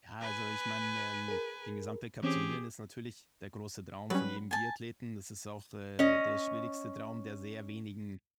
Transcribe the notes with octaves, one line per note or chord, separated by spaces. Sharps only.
B4 G#5
G#4 A#4
E3 C4 C#4 G4 G#4
F#3 G3 C#4 B4
G#5 A5
C#4 D#5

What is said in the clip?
Ja, also ich meine, ähm, den Gesamtweltcup zu gewinnen, ist natürlich der große Traum von jedem Biathleten. Das ist auch äh, der schwierigste Traum, der sehr wenigen